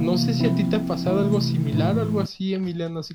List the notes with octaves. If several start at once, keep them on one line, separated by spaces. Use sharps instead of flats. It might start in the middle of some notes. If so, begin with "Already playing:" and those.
Already playing: C3 E3 A#3 E4
F3 C4 E4
C3 E3 A3 E4
A2 E3 A3 E4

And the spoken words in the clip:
No sé si a ti te ha pasado algo similar o algo así, Emiliano, así